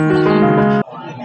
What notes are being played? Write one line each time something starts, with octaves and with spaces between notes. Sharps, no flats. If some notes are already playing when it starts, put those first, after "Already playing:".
Already playing: D#3
F#4
G#3
C#3
G#3